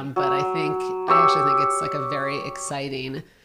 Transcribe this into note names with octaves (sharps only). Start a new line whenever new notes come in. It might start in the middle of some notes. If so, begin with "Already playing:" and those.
F#3
G4 C#5 E6